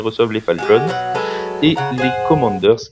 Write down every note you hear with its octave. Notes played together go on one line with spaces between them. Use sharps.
G#3 F#4 G4
B2 F#3 A#4 F#5
F#3 G#3 A4 B4
C#3 F#5 A#5
G#4 C5 F#5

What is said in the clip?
reçoivent les Falcons et les Commanders